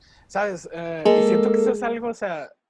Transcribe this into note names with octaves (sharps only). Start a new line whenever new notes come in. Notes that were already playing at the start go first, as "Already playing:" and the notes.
G#3 A#3 A4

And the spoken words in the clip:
¿Sabes? Eh, y siento que eso es algo, o sea,